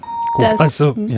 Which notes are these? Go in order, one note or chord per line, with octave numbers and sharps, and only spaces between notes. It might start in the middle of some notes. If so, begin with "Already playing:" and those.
A#5